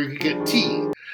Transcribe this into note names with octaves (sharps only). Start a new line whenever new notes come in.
F3 G3 D4 G#4
D#3
F3